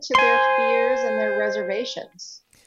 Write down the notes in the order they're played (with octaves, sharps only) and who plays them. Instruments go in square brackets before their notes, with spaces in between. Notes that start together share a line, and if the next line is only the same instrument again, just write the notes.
[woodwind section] C5 [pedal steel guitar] G#5 C6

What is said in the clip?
to their fears and their reservations